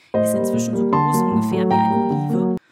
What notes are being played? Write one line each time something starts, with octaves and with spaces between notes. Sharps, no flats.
A2 C5 D#5
G3 A#3
A#2
G3 A#3
D3 A5 C6
F#3 A#3
A2
F#3 A3
A2 G5 A#5
G3 A#3
D3
F#3 A#3